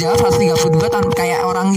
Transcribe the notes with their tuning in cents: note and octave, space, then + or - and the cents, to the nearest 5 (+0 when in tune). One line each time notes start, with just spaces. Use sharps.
A#4 +45 G#5 -25